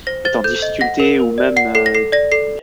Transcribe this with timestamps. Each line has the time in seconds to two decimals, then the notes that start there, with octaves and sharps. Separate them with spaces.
0.07 C5 A#6
0.25 C5 A6
0.44 A4 G6
0.62 D#5
0.81 F#5 A#6
1.00 A#4
1.20 A#4
1.38 D5
1.56 F#5 C7
1.75 A4 C7
1.86 A#6
1.95 A4 C7
2.12 D5 A#6
2.32 A4 C7